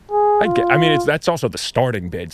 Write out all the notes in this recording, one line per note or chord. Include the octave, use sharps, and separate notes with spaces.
G#4
F4